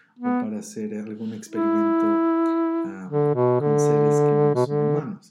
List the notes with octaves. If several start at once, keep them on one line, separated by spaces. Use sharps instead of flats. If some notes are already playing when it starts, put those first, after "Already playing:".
B3
E4
D3
B2
D3
B2
D3